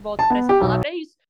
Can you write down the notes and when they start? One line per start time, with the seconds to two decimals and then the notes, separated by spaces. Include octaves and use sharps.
0.19 A5
0.30 B3
0.49 G4
0.62 B1